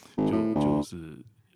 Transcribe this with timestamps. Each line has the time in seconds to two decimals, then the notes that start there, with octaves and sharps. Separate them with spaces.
0.17 G#1
0.32 A2
0.55 D2